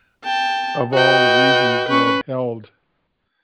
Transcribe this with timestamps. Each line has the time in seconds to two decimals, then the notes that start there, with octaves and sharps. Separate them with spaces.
0.25 G5 A5
0.93 F#4 B4 D#5 G5
1.89 C#4 B4 C#6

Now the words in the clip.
of all the reasons that I've held